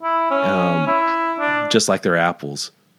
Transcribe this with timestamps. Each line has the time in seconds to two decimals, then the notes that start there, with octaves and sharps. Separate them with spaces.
0.03 E4
0.31 C#4
0.87 E4
1.40 D4